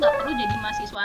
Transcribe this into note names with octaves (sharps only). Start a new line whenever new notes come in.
D5
A5
C#5
E5
G#5